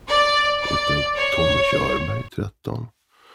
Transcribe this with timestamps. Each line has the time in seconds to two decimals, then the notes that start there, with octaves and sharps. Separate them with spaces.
0.08 D5
0.63 D5
1.16 C#5